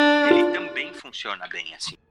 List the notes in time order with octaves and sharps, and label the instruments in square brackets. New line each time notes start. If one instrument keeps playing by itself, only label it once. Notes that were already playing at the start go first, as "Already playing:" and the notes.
Already playing: [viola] D4
[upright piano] F4